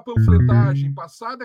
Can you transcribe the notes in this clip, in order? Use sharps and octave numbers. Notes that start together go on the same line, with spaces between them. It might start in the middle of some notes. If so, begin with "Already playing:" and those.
A2
F2
B2
A#2
C#3